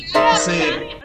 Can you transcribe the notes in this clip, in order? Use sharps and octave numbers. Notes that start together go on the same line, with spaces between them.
D#4 G#4 A#4 C5 D5 E5